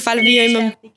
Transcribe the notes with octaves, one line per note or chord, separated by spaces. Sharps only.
C#7 D#7 F#7 G7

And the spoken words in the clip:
fallen, wie immer.